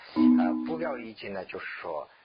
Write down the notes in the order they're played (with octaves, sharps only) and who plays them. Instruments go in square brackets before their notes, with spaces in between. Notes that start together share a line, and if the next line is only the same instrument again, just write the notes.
[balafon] B3 D#4